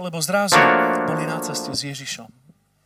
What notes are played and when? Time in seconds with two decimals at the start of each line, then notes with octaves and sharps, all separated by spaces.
0.52 F3 A3 A#3 D4 F#4 C#5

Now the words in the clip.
Lebo zrazu boli na ceste s Ježišom.